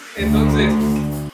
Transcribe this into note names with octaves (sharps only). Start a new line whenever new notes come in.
D2